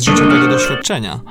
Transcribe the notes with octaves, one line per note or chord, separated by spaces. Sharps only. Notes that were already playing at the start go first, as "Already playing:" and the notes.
A3 A#3 D4 D#5
F#4 F6
C5
D5